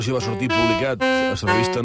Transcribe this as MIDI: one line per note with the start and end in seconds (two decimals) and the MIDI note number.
0.21 0.43 55
0.49 0.81 64
1.01 1.28 60
1.47 1.76 54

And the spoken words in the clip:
així va sortir publicat a la revista